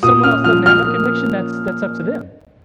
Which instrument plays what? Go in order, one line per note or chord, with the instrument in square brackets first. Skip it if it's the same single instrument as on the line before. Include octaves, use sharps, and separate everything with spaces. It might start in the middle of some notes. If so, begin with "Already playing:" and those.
[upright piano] A#2 [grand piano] D#6
[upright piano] C#4 [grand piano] F6
[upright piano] F3 [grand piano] F6
[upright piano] F3 [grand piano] F6
[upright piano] A#3